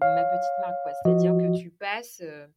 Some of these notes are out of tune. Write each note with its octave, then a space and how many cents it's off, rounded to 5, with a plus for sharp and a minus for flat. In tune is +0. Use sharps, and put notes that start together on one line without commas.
C#5 +0 F5 +10
F3 -15 F#4 +0 D#5 +5